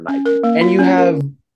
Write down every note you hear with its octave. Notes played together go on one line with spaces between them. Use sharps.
C#4
A#4
A#3
F4
C#4
A#4